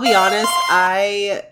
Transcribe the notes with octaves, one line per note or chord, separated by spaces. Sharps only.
F5
C6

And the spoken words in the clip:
be honest. I